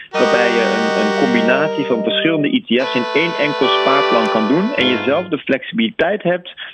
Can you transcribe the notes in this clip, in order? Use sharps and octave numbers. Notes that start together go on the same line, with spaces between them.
G3 F#4 G4 A#4 D#5
A3 B4
G4 D5
G#2 F4